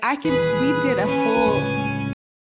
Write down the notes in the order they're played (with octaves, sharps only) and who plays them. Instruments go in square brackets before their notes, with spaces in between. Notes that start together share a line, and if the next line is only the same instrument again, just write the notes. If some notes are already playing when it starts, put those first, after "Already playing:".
[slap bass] D#1 E3 [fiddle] G#4 [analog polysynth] B4
[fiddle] C#4 G#5
[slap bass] D1 C#2 A3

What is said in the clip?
I can, we did a full